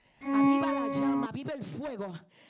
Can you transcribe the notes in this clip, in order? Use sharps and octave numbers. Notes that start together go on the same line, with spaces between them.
C#4
C#3